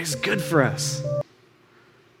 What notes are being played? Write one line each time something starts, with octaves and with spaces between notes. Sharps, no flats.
A#3 C5
D3
D3
C3 C5
C3
D5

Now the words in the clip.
It's good for us.